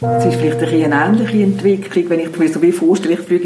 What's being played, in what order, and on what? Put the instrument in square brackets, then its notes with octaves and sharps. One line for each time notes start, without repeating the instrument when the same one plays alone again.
[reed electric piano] B2 A#4 F5